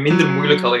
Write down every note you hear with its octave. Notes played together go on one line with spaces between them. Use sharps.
F#3